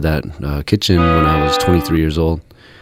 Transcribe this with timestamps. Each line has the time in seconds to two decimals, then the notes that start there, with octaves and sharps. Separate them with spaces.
0.98 C#4 B4 F5 D#6
1.25 B3 D4 G5